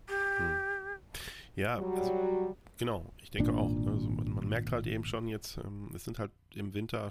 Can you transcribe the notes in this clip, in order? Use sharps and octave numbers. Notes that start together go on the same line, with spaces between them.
G4
F#3 G3 F#4
G#1 A#2 D4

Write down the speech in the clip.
Hm. Ja, also genau, ich denke auch. ne, Also man, man merkt halt eben schon jetzt, ähm, es sind halt im Winter